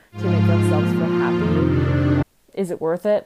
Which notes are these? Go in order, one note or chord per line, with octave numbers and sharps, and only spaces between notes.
G#2 F3 F4
A#2 F3
F4
F2 C3 D#3 D#4
D4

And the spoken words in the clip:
to make ourselves feel happy, is it worth it?